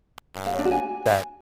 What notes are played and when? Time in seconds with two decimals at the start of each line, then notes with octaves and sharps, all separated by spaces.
0.46 F5
0.53 C#5
0.59 D4
0.65 F#4
0.71 G#5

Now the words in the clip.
um, that